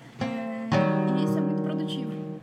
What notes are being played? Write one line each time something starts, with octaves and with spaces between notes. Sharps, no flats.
C4
D#3 F#3 G3